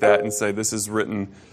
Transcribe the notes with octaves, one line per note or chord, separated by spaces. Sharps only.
G#4 C5 F5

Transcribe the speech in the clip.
that and say, "This is written